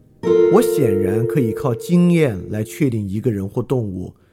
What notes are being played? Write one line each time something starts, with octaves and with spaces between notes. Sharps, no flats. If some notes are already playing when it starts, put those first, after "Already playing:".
F4 A4 A#4